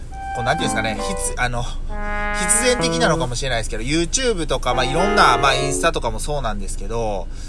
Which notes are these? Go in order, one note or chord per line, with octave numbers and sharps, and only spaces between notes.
G5
G#2 A3 C4
B4 D5 G5 C6
G#3
E3
F3 B3 G5
D#3 F4 G4 G#4 F5
F4 A4 C#5 D#5
C#4 F#4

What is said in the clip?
こう、なんていうんですかね、必、あの、必然的なのかもしれないですけど、YouTube とか、まあ、いろんな、まあ、インスタとかもそうなんですけど、